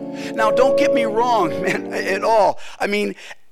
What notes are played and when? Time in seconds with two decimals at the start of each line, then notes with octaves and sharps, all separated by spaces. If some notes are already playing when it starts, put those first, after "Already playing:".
Already playing: D3 F3 A3 C#4
0.36 C#3 E3 A#3 C#5
1.38 A#2 G3 D4 C#5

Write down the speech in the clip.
Now, don't get me wrong, man, at all. I mean,